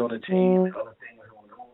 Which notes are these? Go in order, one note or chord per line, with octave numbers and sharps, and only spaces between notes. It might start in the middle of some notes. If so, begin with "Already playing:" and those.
F#3